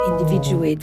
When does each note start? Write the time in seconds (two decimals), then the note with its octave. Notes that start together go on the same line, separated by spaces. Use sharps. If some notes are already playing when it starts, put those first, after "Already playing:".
Already playing: B4 D#5
0.11 E3
0.23 D#3
0.34 C#3
0.46 C#3